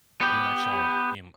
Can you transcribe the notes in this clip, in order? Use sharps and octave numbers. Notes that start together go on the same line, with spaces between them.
B3 G4